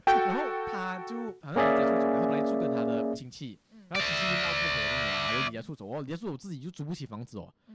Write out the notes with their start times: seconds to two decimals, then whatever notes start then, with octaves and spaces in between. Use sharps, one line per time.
0.07 F#4 A4 G5
1.56 A#3 C#4 G#4 D5 E5
3.95 D5 E5